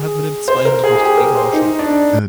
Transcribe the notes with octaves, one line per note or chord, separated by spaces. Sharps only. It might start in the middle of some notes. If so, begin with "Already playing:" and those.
Already playing: G#4
C5
A#4
G#4
G#4
G4
A#4
C5
D#4
D4